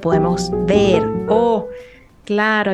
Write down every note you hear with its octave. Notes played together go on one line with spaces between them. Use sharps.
B1 G4
F3
B1 G#4
A2 G4
G#4
A3 A4
F#3
A#4
B4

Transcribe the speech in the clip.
podemos ver. Oh, claro,